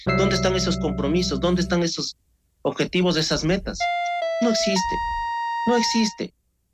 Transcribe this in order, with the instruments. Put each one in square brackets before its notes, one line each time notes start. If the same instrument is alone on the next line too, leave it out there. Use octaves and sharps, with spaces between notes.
[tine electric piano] C2 F#3 G3 E5 E6 C7
[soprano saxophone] F5
E5
A#5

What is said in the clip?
¿Dónde están esos compromisos? ¿Dónde están esos objetivos, esas metas? No existe, no existe.